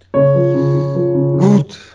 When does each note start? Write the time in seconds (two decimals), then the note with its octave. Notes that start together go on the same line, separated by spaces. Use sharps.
0.14 C#3 C#5
0.34 F3
0.54 C#3
0.74 C#3
0.95 F3
1.14 C#3
1.34 C#3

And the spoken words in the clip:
Gut,